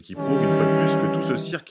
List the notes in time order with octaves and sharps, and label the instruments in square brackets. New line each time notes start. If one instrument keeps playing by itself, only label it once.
[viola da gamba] D#3 E3 G3 [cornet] C#4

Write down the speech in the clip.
qui prouve une fois de plus que tout ce cirque